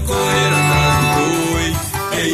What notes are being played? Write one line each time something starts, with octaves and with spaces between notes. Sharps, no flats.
D3 F#4 F#5 A5 E6